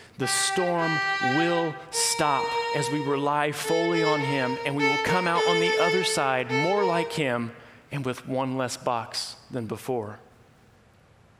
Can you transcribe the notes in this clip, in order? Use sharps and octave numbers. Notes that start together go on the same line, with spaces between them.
G4
G4
A#4
A4
A4
A#4
A4
A#4
A4
A4
A#4